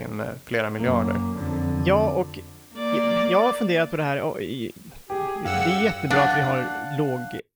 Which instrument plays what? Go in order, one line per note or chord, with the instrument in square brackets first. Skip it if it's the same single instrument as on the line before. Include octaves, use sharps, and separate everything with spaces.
[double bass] F#2 A#3
F2 D3
[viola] A#3 D5
[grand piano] G4 [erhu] G#4
[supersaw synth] F#2 E6 [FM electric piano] G#4 F5 [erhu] F#5
[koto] D4 [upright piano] F5 F#5 F#6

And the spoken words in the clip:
in med flera miljarder. Ja, och jag har funderat på det här det är jättebra att vi har låg